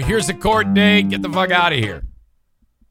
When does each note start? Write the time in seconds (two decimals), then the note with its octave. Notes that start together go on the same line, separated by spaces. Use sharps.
0.02 B2
0.19 F4
0.52 G2
1.33 F#3
1.58 D#2
1.83 C#3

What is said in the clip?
here's a court date, get the fuck out of here.